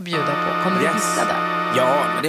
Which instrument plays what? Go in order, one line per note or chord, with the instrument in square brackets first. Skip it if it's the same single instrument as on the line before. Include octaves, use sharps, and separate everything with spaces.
[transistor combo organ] F3 D#4 F#4 A4 D5 D#5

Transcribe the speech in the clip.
bjuda på. Kommer Yes. du vissla där? Ja, men det